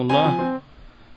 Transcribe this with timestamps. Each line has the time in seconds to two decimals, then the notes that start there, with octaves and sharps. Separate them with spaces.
0.09 C4 G#5
0.24 F3
0.39 C4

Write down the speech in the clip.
الله.